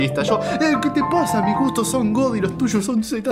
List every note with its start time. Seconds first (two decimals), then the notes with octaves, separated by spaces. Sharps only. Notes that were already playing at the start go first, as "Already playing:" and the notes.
Already playing: G1 D3 A3 D5
0.10 D5
0.20 G2
0.28 C5 E5
0.46 F3 D5 F5
0.74 E1 C6 E6
1.01 D3 A5 C6
1.16 F5 A5
1.29 E2 F5 A5
1.43 G5 A#5
1.56 E3 A5 C6
1.85 E1
2.11 C3
2.39 E2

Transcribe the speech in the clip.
vista. Yo, eh, ¿qué te pasa? Mis gustos son God y los tuyos son ZZ.